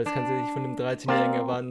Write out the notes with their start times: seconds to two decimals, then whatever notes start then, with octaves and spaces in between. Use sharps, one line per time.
0.06 D4
1.08 A#3 C4 A#4 D5 F5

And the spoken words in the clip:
das kannst du nicht von einem 13-Jährigen erwarten,